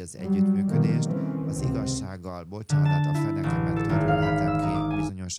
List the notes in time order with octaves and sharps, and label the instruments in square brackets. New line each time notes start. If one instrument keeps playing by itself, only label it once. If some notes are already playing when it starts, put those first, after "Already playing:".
[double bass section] F#3 G3
B2 D#3 F3 G3 G#3 A#3
D#3 E3 A3 C4 C#4
C#2 C3 C4
[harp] D3
A5
E4
A1
A4
G#1
F5
B5
E6
D#4
D6
G#5